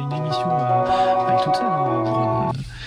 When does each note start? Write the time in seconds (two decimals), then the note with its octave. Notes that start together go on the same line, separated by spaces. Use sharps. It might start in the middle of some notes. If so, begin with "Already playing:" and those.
Already playing: B3
0.11 B2
0.30 F#4
0.50 B3
0.69 F#3
0.88 F#3
1.08 F#4
1.27 F#4
1.47 F#4
1.66 F#4
1.86 E3
2.05 A3
2.24 A3